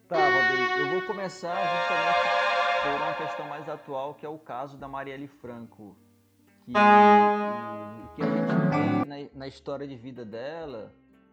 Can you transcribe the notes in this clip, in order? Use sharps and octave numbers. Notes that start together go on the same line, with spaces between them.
F#4
C5 D5 F5 G#5 A#5
G#3
E3 A3 B3 C#4 C#5
D#3 F3 F#3 A3 C4
A2 C4 D4 F#5 G5 D6